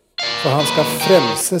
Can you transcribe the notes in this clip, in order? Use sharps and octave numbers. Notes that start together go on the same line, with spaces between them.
D5 F5
D#2 B4
A#4 G5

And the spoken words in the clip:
for han skal frelse